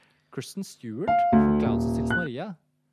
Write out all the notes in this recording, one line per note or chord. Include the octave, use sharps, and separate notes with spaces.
F5
D2
D#1
F#6